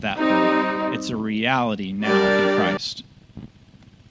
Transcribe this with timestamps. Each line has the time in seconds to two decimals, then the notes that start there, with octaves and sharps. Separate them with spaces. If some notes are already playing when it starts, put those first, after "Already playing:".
0.17 G3 C4 D#4
2.04 G3 D4 G4 A#4 D5